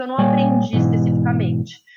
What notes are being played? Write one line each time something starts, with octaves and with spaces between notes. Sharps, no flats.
A#2 G3 C#5 G5 G#5
G#2 B2 D#3 E3